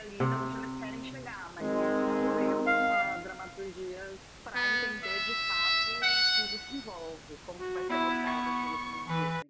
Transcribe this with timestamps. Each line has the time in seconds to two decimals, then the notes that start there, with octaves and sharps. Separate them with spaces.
0.20 C3
1.61 D#3 G#3 C4
2.66 F5
4.55 B3
5.04 E5
6.03 F#5
7.60 F#4
7.90 B3 E4
8.27 C#6
9.08 E3 B4